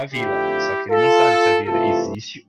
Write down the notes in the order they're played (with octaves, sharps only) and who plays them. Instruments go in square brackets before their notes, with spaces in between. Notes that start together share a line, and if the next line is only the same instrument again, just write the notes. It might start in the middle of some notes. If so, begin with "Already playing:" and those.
[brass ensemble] F2 D3 F3 A3 E4 G4
F4 A4
C2 C3 E3 A3 F4 A4